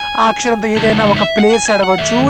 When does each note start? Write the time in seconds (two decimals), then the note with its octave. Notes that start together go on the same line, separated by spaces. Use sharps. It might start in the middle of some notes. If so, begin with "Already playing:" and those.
Already playing: G#5
0.77 E2 C#3 G#3 D#4 A5
0.97 F#5
1.17 E5
1.38 F#5
1.53 G#5
1.68 G#5
1.83 F#5
1.98 F#2 D#3 A3 E5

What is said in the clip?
ఆ అక్షరంతో ఏదైనా ఒక ప్లేస్ అడగొచ్చు.